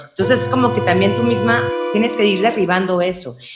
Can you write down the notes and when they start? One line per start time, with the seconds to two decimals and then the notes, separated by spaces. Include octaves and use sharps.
0.19 G#2 B2 F4 B4 F#5
1.71 D#4 D6